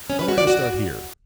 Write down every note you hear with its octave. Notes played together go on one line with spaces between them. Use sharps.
C#4
B4
F#4
D5
F#4